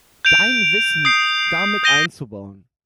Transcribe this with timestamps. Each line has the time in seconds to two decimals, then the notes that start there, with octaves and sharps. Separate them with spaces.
0.25 G6 D7 F7
1.05 D#6 G6 C7
1.84 G6 A#6 D#7 G7